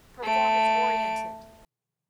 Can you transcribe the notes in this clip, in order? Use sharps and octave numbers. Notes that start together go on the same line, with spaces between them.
A3 D7